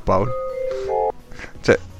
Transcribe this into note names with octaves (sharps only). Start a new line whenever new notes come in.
C5 D#6
B4 C5
G4
A4 C5 D#5 F#5 G#5 A5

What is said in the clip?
Paolo. Cioè,